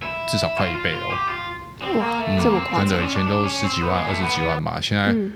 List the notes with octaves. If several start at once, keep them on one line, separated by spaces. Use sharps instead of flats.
E4
F4
F4
F4
G4
F4
C4
A#3
A3
A#3
C4
C4
C4
C#4
D4
D4
C#4
C4
B3
G#3
A3
B3
B3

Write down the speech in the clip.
至少快一倍了，哇，这么夸张！真的，以前都十几万、二十几万嘛，现在